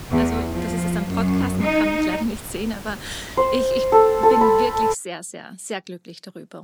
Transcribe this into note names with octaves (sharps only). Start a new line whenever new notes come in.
E2
F3
F#2
D#4
C5
A4
A4
B5